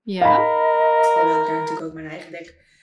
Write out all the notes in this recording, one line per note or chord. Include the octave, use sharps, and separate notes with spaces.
A#4 D#5 F5 B5